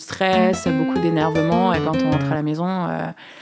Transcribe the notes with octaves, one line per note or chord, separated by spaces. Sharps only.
A3
E5
C4
G#4
A4
D5
A#3
D3
C4
C#3